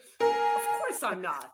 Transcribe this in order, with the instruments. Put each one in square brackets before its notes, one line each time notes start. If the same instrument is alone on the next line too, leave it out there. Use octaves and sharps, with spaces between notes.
[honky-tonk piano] A#4 [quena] G#5